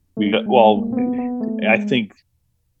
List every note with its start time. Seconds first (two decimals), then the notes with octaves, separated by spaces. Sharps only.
0.17 A3
0.46 G#3
0.75 A#3
0.92 C4
0.97 B3
1.18 B3
1.41 A3
1.63 G#3